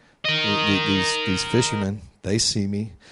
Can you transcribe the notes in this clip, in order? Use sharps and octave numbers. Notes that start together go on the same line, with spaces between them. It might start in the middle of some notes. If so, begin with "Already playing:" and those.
A#4 D#5